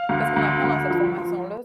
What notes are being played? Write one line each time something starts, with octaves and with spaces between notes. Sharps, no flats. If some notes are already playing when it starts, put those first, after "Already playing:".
Already playing: F5
D2
D2
D2
F3
F3